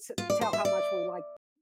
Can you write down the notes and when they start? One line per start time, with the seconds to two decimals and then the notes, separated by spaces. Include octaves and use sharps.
0.18 F4
0.30 D5
0.41 C5
0.53 E5
0.65 D5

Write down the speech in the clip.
s- tell how much we like